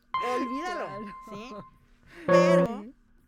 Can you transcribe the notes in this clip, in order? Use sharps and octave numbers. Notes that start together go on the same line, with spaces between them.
C6
F3 C#5